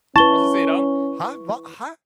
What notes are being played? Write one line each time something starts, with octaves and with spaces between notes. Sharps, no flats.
C#4 E4 B4 A5 C#6 G7